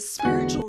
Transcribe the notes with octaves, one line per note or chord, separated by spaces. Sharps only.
G#5
E2 D3 G#3 B3 D4 F#4 F#5